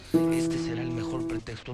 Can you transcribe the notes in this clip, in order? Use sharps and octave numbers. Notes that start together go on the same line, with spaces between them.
E3